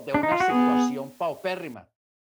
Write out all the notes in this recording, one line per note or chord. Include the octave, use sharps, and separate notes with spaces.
D4
D#4
F4
F#4
B3 G#4